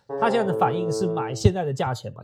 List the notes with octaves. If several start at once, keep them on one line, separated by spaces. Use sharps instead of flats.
C#3
C3
A2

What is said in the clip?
他现在的反应是买现在的价钱嘛？